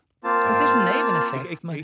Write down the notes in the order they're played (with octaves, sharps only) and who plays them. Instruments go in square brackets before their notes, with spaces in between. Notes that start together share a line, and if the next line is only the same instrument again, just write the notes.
[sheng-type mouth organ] A#3 C4 F4 A5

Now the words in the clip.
Het is een neveneffect. Ik, ik, maar...